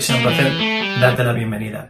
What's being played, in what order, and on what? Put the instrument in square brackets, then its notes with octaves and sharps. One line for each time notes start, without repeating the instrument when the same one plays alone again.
[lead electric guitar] A#3
E3
A3
G3